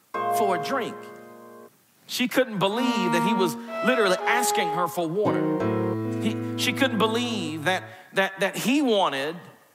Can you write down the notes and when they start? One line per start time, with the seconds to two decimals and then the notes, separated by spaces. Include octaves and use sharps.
0.14 A#2 G#3 C5 C#6
2.74 A#3
3.70 E5
4.22 G#4
5.25 D#3 F#3 D#4 F#4 A#4 C5
5.60 A2 E5
6.05 B3